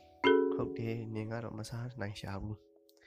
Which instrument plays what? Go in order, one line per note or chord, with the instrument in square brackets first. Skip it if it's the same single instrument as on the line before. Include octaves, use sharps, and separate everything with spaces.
[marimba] C#4 F#4 G#4 A4